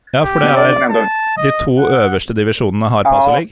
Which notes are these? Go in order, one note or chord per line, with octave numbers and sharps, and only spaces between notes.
G4
D5
A5
D#5
F#5